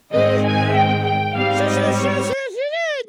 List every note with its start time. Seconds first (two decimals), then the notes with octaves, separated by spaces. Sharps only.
0.12 G#2 D#3 G#3 C4 D#5
0.43 G#5
0.74 G5
1.05 G5
1.35 G#2 G3 C4 F5
1.66 D#5
1.96 C#5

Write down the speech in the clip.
Sí, sí, sí, sí, sí.